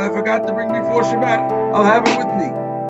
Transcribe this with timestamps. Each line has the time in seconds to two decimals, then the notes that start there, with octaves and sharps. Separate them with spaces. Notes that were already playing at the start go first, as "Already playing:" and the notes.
Already playing: A2 G4 A4
0.17 A3
0.43 G3 G4
0.69 C3 E4
0.96 G3 E4
1.22 C3 G4
1.49 A3 A4
1.76 E3 G4
1.86 A4
1.98 G3 G4
2.29 C3
2.56 G3